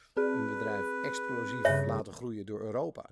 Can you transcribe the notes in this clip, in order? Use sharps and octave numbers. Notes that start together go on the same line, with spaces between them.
C4 G#4 B4
G2 C#3 C#5 E5